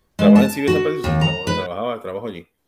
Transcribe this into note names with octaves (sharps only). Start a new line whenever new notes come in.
G#3
A5
F#4
D#2
A#5
B4